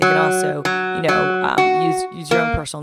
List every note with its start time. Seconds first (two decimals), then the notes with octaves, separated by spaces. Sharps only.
0.02 F#3
0.65 F#3
1.08 F#3
1.58 F#4
2.31 A#3